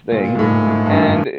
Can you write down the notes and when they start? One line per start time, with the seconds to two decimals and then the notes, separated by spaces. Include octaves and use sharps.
0.12 A#2
0.35 G#2
0.39 A2
0.66 G#2
0.86 G2
0.93 F#2